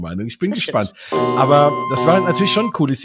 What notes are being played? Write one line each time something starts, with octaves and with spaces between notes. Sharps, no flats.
D#2 B2 C6
B2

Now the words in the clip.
Meinung. Ich bin Das gespannt. Aber das war natürlich schon ein cooles